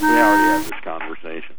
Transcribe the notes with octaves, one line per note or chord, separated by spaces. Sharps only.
D#4